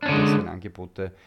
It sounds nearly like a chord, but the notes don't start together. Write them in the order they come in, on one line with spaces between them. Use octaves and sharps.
D4 C#4 D3 G#3